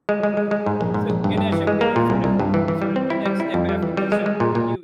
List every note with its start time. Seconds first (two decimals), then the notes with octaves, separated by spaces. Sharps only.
0.09 G#3
0.23 G#3
0.37 G#3
0.51 G#3
0.66 G#2
0.81 A#1
0.94 G#2
1.10 A#1
1.24 G2
1.37 G2
1.52 E3
1.67 G#3
1.81 A#3
1.96 A#2
2.10 C2
2.24 C2
2.39 G2
2.54 E3
2.68 E3
2.82 G3
2.96 C4
3.10 E4
3.26 G3
3.40 E4
3.54 F2
3.69 G3
3.83 E3
3.97 G3
4.12 G#3
4.26 G#3
4.40 A#2
4.55 A#2